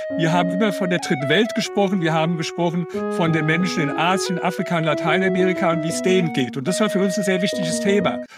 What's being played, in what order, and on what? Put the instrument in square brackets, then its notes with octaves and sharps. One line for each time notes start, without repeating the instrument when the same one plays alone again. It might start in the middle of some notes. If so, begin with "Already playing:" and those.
Already playing: [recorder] D#5
[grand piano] C#4
C#4
[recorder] G#5
F#5
E5
F#5
E5
F#4
[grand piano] G#3 [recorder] G#4
[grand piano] D#3
B3
C#4
E4
F#4
[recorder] B4
E5
[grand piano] E4
F#4
F#4
F#4
E4
E4
D#4
B3
A#3
[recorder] F#5
D#5
[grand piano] B3
A#3
A#3
B3